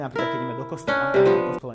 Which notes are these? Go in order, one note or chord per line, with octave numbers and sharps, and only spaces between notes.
E4 A#4
C#4 D4
C3 G3
F3 B3